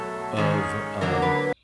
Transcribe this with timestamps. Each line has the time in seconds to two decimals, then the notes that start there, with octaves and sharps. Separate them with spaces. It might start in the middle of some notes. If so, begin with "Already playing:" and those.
Already playing: B2 F#3 A3 A4
0.37 G#2 D#3 G#3 C#4
1.01 D3 F#3 A#3 D4 A#4
1.22 B4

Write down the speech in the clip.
of um,